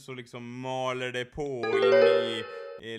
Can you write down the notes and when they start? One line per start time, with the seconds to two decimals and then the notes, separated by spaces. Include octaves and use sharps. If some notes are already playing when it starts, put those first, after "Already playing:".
1.63 A4
1.73 G4
1.82 B4
1.92 C#5
2.02 A#4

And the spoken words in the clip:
så liksom maler det på in i eh,